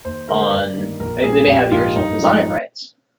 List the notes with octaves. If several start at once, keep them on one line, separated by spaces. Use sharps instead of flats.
D#2 C5
D3 G3 A#4
C5
G2 D5
D#3 A#3
A#1 A#4
A#2 G3 A#3 G#4
A#1 G4
G#2 F3 A#3 F4
G2 D#4
F3 G#3